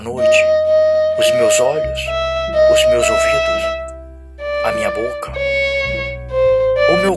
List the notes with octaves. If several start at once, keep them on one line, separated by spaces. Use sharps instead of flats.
D#5
D#5
D#5
E5
D#5
E5
D5
C#5
C5
D5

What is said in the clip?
noite, os meus olhos, os meus ouvidos, a minha boca, o meu